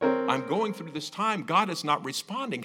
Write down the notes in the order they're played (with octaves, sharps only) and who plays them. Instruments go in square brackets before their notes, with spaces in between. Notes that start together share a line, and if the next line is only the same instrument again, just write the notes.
[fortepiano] C4 A#4 C#5